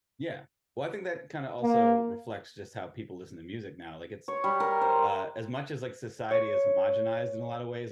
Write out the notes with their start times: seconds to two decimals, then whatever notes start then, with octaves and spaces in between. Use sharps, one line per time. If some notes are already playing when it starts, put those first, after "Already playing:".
1.63 A#3
4.28 C#5
4.44 G3
4.60 A#4
4.81 C5
6.30 C#5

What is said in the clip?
Yeah. Well, I think that kind of also reflects just how people listen to music now. Like it's uh, as much as like society is homogenized in a lot of ways.